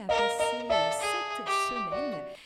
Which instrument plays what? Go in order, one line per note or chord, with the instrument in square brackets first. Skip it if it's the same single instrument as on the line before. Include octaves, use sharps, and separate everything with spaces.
[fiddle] A#4 [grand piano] D#5 F5
[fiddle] A#4 [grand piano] D#5
[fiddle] A4 [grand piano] D5 E5
[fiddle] G#4
G4
[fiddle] F#4 [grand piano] D5